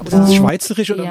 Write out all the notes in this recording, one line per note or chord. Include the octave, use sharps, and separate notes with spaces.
G3
G4